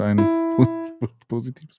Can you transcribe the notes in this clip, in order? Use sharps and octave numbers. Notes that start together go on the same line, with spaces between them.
E4